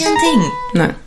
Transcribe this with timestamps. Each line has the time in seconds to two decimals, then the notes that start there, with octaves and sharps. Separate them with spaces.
0.06 G#4
0.15 A#5
0.25 B4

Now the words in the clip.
Ingenting. Nej.